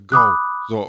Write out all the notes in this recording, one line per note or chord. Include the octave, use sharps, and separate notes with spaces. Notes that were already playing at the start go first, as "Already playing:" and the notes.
B5 D6 D#6 F#6